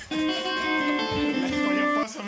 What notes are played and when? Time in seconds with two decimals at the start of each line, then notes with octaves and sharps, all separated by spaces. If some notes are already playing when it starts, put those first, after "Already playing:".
0.11 D#4 C5
0.29 F#4
0.45 F#4
0.64 D#4
0.81 D4
0.99 A4
1.16 D4
1.34 C4
1.52 D4 D5